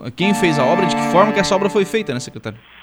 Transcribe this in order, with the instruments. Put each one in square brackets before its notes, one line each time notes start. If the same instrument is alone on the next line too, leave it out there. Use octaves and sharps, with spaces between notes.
[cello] D3 [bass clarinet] A#3 [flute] A5